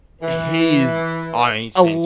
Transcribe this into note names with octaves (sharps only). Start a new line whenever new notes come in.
E3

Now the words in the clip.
he is. I mean, in this.